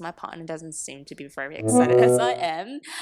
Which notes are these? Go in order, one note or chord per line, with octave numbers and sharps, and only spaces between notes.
A2
B3
B2